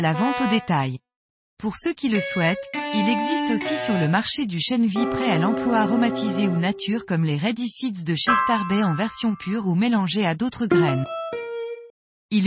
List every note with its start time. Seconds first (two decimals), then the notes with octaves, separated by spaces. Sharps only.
0.14 B3
2.16 C#5
2.75 D4 D5
3.62 F#4 D#5
4.96 B2 C4 C#4 G4 E5
8.27 C6 D6 E6 G6 G#6 B6
10.71 F4
10.88 E5
11.06 E5
11.33 A#4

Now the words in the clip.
la vente au détail. Pour ceux qui le souhaitent, il existe aussi sur le marché du chènevis prêt à l'emploi aromatisé ou nature comme les Ready Seeds de chez Starbay en version pure ou mélangée à d'autres graines. Il